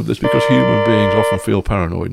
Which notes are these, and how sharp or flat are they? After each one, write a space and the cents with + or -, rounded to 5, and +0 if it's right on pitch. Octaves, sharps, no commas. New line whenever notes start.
A#4 -15 D5 +0 C6 -45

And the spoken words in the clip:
that's because human beings often feel paranoid